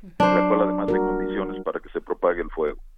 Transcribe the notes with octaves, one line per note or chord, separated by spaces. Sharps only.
F#3 D4 C5
G3 F#4 A#4